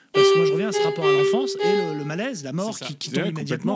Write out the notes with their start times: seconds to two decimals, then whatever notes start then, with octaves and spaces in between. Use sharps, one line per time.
0.15 G4
0.73 G#4
1.02 G4
1.60 G#4